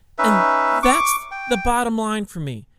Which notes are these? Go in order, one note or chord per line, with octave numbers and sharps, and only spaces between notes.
C#4 D#4 B4 E5
C#6 D6
G5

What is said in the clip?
And that's the bottom line for me.